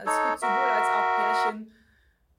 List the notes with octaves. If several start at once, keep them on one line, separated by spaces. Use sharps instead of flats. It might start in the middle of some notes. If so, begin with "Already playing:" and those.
D#4 A4 C#5
F#4 A#4 E5